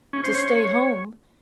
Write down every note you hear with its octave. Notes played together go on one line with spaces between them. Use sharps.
C#4
C5
C#5